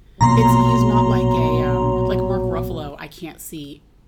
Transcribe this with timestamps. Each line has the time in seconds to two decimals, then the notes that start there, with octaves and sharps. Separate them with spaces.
0.21 A#1 B2 F#3 A#3 A#5 C6